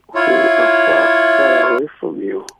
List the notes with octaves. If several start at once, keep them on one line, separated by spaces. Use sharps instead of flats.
E4 F4 C#5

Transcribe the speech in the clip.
who are far far away from you.